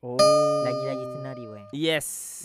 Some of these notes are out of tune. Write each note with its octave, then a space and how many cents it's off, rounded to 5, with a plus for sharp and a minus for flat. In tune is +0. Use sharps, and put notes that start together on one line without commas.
D#5 -40